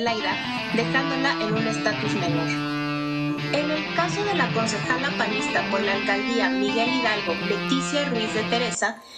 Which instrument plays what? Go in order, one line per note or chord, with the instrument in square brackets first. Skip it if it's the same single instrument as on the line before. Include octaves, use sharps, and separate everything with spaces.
[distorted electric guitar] F4
D4
C4
B3
A3
F3
E3
D3
C3
D3
D3
D3
D3
F3
G3
F3
E3
E3
F3
F3
D3
C3
D3
E3
F3
G3
A3
C4
D4
A3
G3
A3
B3
C4
D4
E4
F4
G3
G3
F3
F3
E3
F3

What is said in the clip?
Laida, dejándola en un estatus menor. En el caso de la concejala panista por la alcaldía Miguel Hidalgo, Leticia Ruiz de Teresa,